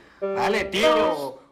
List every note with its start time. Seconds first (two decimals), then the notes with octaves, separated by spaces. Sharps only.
0.22 G3
0.83 D#4